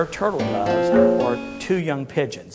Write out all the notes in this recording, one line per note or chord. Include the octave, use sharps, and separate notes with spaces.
A2 G3 B3
F3 C4
A#3 G#4 C#5
C#4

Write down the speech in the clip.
of turtle doves or two young pigeons.